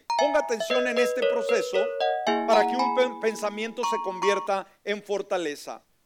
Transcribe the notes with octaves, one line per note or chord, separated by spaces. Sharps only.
A#5
E5 G#5
E5
B4 D#5
B4 D#5
A#4 C#5
B4
A#4 C#5
D#5 F#5
A#3 E4 G#4 E5 G#5
F#5 A#5
G#5 B5
A#5 C#6
A#5 C#6